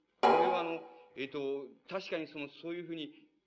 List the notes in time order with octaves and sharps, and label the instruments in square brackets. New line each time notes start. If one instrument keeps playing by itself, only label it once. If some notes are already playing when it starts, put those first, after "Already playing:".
[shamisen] A#4 B4 G#5